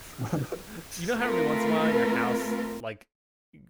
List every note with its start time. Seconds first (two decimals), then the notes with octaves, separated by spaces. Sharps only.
1.15 A3 A#3 C4 F4 A#4 B4